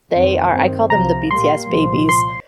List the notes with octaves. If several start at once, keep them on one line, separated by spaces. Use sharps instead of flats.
F2 D#3 C4
G2 D#3 C4
C2 C3 F3 A#5
A#2 G3 A#3 C6
C2 A#2 F3
A#2 C6